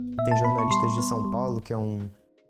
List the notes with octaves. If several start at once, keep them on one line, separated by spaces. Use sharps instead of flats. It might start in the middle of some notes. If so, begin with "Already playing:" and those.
Already playing: B3
A#2 E5
A5
B3 B5
C#6
G3 C6
B3
G3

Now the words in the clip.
tem jornalistas de São Paulo, que é um.